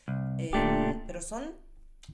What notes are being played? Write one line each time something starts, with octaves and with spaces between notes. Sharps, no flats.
C2
A#2 A3 D4 G4